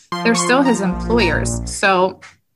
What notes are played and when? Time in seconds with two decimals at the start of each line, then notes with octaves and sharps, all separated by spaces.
0.12 F3 C6
0.32 F3 C#6
0.39 C6
0.52 F3
0.65 A#5
0.72 F3
0.92 A#1
1.13 A#2
1.19 A#5
1.33 A#1
1.53 A#1